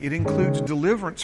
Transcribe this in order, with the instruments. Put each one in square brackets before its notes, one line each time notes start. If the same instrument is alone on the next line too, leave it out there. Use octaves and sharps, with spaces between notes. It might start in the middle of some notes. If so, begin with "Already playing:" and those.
[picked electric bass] G#2
[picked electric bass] G2 [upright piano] D#3 G#3 C#4
[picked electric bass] C#3